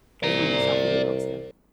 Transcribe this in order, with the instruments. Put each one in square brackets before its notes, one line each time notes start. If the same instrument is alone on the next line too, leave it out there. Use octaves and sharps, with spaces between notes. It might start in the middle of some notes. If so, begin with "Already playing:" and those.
[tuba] C2 [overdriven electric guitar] D5 A#5